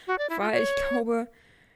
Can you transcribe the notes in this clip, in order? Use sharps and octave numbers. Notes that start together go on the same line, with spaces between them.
F#4
D5
E4
F4
C#5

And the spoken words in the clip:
weil ich glaube,